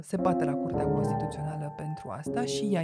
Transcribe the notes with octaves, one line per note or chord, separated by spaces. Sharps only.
C4 C#4 F4
D#1 D3 G#3 A#4
G5 A5
C#3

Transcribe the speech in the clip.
se bată la Curtea Constituțională pentru asta și i-a